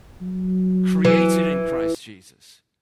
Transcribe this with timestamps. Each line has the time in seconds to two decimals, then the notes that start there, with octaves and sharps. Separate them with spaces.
0.21 F#3
1.05 E3